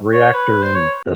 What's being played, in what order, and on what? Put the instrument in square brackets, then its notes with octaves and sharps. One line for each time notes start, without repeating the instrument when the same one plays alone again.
[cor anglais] C#5
B4
C5
C#5